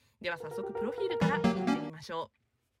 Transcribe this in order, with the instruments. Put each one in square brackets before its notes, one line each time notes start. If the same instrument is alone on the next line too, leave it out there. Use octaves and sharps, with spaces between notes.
[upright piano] B4
A#4
A#4
G4
A#4
B4
A#4
A#4
[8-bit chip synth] E3 G3 [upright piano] A#4
[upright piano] A#4
[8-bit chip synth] F#3 A#3 [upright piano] G4
[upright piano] F#4
[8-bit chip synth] A#3 C#4 [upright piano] D4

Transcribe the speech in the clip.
では早速、プロフィールから行ってみましょう。